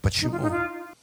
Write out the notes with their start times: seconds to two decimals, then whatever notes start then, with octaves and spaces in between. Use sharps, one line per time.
0.21 D#4
0.32 F4
0.42 D#4
0.51 F4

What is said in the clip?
Почему?